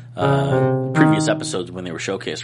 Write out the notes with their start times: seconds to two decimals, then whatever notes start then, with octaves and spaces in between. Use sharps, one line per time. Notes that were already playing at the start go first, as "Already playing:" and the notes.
0.21 C#3
0.51 C3
0.95 D#3